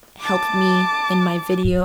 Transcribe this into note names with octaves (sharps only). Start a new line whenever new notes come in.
A5 D6